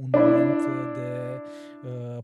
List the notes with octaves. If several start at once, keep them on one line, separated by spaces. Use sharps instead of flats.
D4 E4